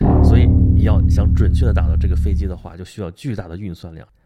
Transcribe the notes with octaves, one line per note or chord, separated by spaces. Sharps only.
D1 F2